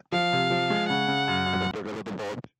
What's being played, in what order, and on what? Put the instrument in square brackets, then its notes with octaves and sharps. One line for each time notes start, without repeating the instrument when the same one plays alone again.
[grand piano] F3 [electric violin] F5
[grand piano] C3
F3
G#3
[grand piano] C#3 [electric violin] F#5
[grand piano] C#3
F#2
F#2